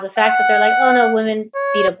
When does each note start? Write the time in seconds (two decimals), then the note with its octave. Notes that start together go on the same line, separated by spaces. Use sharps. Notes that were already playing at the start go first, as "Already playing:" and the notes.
0.18 F#5
1.56 C#5